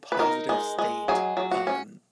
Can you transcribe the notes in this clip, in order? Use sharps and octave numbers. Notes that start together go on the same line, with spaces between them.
B4
D#4 A#4
G#3
G#3
F#3 G#4
F#3
F#4
C#4